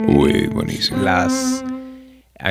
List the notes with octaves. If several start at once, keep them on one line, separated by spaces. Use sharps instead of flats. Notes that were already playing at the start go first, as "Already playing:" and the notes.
Already playing: A3
C4